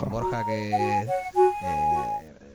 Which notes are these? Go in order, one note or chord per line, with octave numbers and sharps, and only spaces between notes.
F#4 A#5
C#5
F#5
F#4 G#5
C#5 F#5
F#4 G#5
C#5
F#4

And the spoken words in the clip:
con Borja que eh,